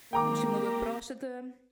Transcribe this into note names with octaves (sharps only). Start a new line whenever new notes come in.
D#3 G#3 A#3 C4 G5 A#5 D6
C4 G4 A#6